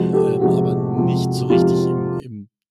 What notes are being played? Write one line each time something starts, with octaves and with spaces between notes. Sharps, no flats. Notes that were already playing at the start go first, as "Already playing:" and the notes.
Already playing: F2 C3 F3 G#3 F#4 G#4
G4 A4
F2 C3 F3 G#3 F#4 G#4
F2 C3 F3 G#3
F2 C3 F3 G#3 F4 G4